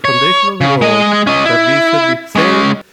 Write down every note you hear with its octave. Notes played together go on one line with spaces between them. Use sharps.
C#5
C#3
G#3 D#5
C#4 D#5
E4
G#3 C#4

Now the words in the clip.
foundation of the world, that we should be saved,